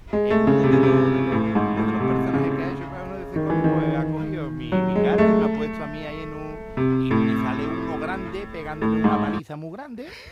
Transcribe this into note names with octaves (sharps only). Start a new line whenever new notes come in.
G#3
A3
C#3
C3
C#3
C3
A2
G#2
A2
C3
C#3
D#3
E3
D#3
F#3
G#3
G#3
A3
C3
A2
A2
G#2